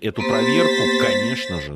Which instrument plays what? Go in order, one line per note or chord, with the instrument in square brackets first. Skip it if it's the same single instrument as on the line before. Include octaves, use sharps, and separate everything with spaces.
[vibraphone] A#3 B3 C6 [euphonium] G4 [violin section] C5 A6 B6